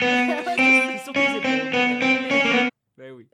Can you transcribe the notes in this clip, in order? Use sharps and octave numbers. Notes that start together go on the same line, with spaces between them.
B3
C4
C#4
C4
B3
C4
C#4
A#3
B3